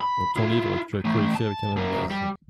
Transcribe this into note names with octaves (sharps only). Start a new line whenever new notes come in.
B5
E4 F4
E3 A3
A5
F#2 A#3
G3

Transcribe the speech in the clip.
Donc Voilà. ton livre que tu as coécrit avec Alain Ducasse. Voilà.